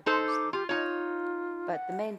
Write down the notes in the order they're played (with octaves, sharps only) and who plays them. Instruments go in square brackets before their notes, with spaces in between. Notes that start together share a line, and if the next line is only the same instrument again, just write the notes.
[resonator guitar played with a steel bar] D#4 A4 C5 [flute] C6
[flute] D6
[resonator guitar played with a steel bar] F4 [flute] G4
[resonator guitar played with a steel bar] D#4 C#5 [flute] F4
[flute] F#5